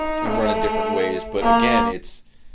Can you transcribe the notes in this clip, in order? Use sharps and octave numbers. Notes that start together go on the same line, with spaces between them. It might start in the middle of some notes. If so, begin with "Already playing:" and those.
Already playing: D#4
A3
A#3